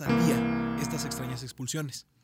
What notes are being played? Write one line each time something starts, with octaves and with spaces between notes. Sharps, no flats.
C2 E3 A#3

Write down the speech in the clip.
al día estas extrañas expulsiones,